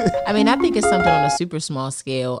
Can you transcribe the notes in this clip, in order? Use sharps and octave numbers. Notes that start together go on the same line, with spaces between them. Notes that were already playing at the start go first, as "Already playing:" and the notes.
Already playing: F5
C#5
C#4
F4
G#4 F5
F5
C#5 G#5